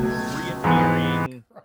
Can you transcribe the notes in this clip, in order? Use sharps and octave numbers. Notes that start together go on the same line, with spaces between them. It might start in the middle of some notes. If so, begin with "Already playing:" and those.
Already playing: C#2 B2 F#3 A3 G#6
G#2 E3 B3